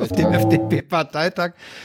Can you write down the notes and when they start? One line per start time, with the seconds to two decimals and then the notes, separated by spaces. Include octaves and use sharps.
0.10 F#2
0.16 G#3
0.21 F3
0.27 A2